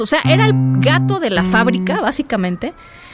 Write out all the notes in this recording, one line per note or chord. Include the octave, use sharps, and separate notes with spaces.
C3
F#3